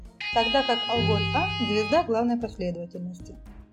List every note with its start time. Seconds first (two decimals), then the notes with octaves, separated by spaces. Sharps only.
0.21 G#4
0.96 G2 E3